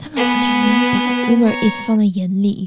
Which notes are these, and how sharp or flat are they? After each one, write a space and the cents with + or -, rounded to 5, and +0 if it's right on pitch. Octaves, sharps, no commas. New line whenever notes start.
B3 -5 G#5 +5
C#5 +0 A#5 +0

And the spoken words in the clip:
他们完全没有把 Uber Eats 放在眼里。